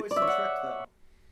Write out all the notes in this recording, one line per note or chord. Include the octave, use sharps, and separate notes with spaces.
D5
E5
C#5
F#5